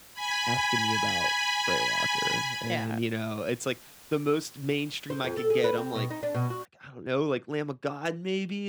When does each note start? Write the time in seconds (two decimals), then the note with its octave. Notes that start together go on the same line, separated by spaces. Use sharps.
0.13 G#5 B5
5.10 C5
5.24 F2
5.37 A4
5.50 G#4
5.64 B4
5.78 C4
5.96 B2
6.10 D#4
6.23 D4
6.35 B2
6.50 F#4